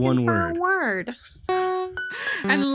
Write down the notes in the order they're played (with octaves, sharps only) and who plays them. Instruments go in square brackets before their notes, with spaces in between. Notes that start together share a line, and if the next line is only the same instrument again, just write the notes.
[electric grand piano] F#4
F#6
G#6
G3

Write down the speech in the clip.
one for word. A word. And